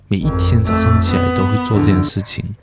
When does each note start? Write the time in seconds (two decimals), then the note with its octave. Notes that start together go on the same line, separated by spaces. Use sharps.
0.21 G#1 F2
0.66 F2 A3
1.08 B3
1.73 E2 D3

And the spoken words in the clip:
每一天早上起来都会做这件事情。